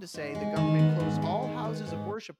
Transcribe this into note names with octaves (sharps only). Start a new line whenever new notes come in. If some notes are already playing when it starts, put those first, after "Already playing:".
G#2
G#3
D#3
B3
G#2
G#3
D#3
B3
G#2